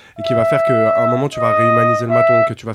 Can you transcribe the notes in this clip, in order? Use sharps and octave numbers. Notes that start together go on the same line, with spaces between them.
E5
D#5
E5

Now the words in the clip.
et qui va faire qu'à un moment, tu vas réhumaniser le maton, que tu vas